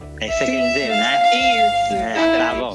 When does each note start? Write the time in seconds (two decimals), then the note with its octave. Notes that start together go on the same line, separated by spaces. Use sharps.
0.30 E5
0.61 E5
0.92 F5
1.23 F5
2.16 E4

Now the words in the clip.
É isso que quer dizer, né? Isso, É, exatamente. tá bom.